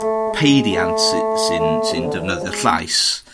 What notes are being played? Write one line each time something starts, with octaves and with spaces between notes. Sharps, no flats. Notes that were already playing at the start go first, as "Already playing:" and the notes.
Already playing: A3
G#3
A3
A3
C3
D3
E3
F3
G#3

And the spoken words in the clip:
peidiant sy'n sy sy defnyddio llais,